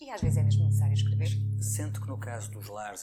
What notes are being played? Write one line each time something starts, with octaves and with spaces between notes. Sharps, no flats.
G#2 C#3